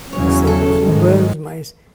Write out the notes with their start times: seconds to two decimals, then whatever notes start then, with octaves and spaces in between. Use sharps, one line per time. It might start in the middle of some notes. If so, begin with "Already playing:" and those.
0.12 E2 C#3 F#3 C#4 C#5
0.47 A4
0.83 G#2 D#3 G#3